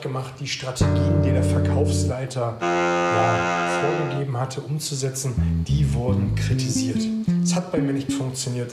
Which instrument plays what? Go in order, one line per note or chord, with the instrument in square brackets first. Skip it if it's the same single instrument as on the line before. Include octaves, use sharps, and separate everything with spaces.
[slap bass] F#2 D3
[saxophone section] F2 F3
[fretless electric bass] E2
C#2
G2
G#1
C3
C4
A3
F3
C#4
C#4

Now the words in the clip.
gemacht, die Strategien, die der Verkaufsleiter ja, vorgegeben hatte, umzusetzen, die wurden kritisiert. Es hat bei mir nicht funktioniert,